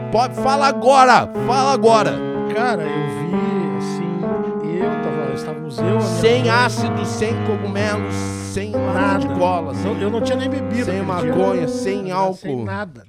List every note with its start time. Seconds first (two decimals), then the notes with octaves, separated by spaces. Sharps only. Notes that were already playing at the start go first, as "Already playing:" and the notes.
Already playing: B2 A3
0.37 A3
1.35 C3 G#3
1.85 C#3
2.34 G#3
2.84 D3
3.32 D3 G3
4.23 A3
4.31 G#3
4.81 D#3 A#3
5.78 A#2 A3
6.28 A#2
6.77 G#2 A#3
7.26 G#2
7.75 G2
8.74 G2 C4
8.99 C#4
9.23 F#2 C#4
9.72 G2
10.21 G2 C4
11.21 B3
11.29 C4
11.40 B3